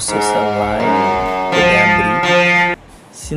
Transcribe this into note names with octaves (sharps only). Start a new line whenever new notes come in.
G#2
F#2
F3
F3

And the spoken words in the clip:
seu celular e puder abrir. Se